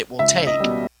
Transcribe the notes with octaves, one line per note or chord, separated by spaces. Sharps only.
C#2 E5
D#5
B2 G3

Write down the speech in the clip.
it will take